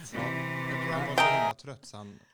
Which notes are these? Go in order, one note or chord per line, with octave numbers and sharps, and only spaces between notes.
C3 E3
G#4 A#4 D#5 E5 G5